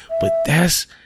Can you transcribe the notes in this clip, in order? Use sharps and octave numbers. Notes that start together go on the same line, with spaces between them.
E5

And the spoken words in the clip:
But that's,